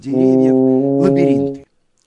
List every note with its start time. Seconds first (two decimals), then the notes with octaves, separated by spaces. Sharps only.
0.12 C3
0.80 C#3